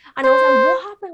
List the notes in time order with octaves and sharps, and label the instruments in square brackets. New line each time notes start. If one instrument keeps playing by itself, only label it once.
[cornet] C5